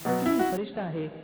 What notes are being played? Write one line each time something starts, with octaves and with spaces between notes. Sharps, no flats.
B2 F#3 B3
E4
F#4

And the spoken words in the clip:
की मी फरिष्ठ आहे